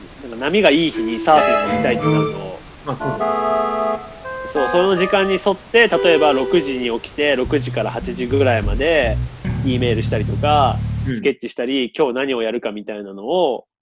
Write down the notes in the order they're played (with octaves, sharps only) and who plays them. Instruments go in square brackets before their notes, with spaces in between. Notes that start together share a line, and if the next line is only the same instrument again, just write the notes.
[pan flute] E4
[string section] G#4 E5 E6 [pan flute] D5
[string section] D#2 A2 B4 [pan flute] F5
[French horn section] D#3 [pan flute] A4 [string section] D6
[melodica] A3 D4 F4
A3 B3 G#4 E5
C5
B3 C5 G#5
D5 D#5
[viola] G4 B4
[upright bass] B2
D#3 F#3
G#2 F3
F1
F3
B1
[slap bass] D1 B2 F#3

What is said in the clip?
なんか波がいい日にサーフィンを行きたいってなると、まあそうだよね。そう、その時間に沿って、例えば6時に起きて、6時から8時ぐらいまで、E メールしたりとか、うんスケッチしたり、今日何をやるかみたいなのを、